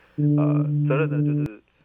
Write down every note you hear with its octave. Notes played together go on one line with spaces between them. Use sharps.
D3
D3
D3